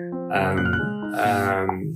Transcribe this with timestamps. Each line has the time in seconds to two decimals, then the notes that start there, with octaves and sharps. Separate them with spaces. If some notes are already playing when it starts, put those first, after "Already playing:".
Already playing: F3
0.12 C4
0.35 C#3
0.57 A#2 F#6
0.65 F6
0.73 F#6
0.79 G#3
1.02 D#4
1.25 A#2